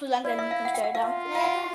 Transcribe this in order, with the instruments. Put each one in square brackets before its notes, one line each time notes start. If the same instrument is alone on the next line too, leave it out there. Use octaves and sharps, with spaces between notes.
[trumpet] E4 [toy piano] D5
[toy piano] E5
F5
F#5
G5
F#5
F5
[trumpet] F4 [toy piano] E5
[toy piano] F5
F#5